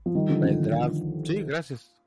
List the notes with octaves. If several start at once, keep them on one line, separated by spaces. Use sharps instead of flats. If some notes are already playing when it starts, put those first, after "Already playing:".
F3
D#3 G3
D3 F3
D3
D#3